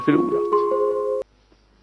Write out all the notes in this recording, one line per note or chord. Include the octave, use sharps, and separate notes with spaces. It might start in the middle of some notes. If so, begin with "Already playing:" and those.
Already playing: C#6
F4
G#4
G#4 C6
C5
C5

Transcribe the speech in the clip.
förlorat